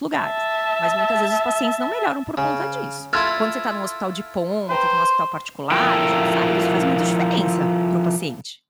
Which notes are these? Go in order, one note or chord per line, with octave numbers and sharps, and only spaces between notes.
E5 A5
C#3
E4 F4 A4 C6 F6 G#6
B4 C5 G5 A#5
F3 E4 F4 A4 A#4 G5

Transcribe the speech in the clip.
lugares, mas muitas vezes os pacientes não melhoram por conta disso. Quando você está num hospital de ponta, num hospital particular, a gente sabe que isso faz muita diferença para o paciente,